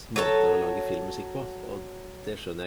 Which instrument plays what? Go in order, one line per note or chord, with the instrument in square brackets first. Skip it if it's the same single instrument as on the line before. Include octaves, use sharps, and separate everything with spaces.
[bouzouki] F#3 A4 C#5 A5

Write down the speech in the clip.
måte å lage filmmusikk på, og det skjønner